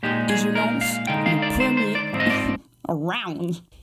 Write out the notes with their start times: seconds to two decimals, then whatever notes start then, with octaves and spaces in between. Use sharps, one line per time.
0.03 A#2 G#3 D#4 G4
0.30 G#4
0.55 A#4
0.81 F5
1.07 D3 G#3 D#4 G5
1.26 F5
1.42 D5
1.60 C5
1.77 C5
1.95 D5
2.13 G#2 F3 C4
2.20 D#5
2.30 D5